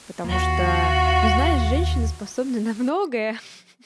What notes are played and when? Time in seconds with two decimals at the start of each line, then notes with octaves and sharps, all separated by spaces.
0.25 D#2 A#3 F4 F#4